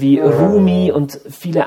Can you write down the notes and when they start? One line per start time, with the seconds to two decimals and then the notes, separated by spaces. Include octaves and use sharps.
0.16 D#3
0.26 A#2
0.36 E2
0.46 F2